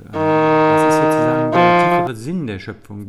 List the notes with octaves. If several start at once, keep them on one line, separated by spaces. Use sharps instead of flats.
D#3
F3